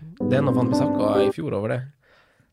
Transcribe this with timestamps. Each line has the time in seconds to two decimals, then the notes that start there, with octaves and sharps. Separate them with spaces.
0.20 G#2 G3 B3
0.46 C4
0.72 D4
1.15 G4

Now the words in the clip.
Det er noe Van Bissaka i fjor over det.